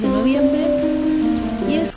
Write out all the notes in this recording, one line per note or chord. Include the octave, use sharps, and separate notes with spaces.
C4
D4
D4
D#4
D#4
A#3
A3
G3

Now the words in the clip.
de noviembre y es